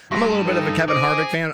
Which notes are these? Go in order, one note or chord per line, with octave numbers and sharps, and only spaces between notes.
G2 A3 G4 E5 C6
D#4 A4 B4
G#4 C5 D#5 D6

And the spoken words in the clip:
I'm a little bit of a Kevin Harvick fan.